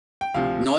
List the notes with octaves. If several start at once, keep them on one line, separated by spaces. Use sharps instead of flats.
G5
D2 C3 F3 F5